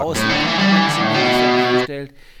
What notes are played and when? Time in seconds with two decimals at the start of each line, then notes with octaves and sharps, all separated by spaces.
0.16 A2
0.30 D3
0.44 E3
0.58 G3
0.73 E3
0.86 D3
1.01 A2
1.14 B2